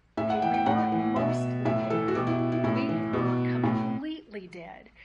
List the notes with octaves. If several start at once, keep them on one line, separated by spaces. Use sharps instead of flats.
A2 E5
F#5
E3 G5
G5
A2 F#5
E3
B2 E5
A2 E5
E3 A4
F#4
B2 G4
E4
E4
A2 E4
E3
B2
A2